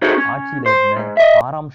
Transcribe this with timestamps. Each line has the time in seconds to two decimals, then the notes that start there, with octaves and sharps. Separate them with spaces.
0.02 D#4 F#4 G#4 A4 C5 C#5
0.18 C#4
0.66 C5
0.97 G#2
1.17 D#5 E5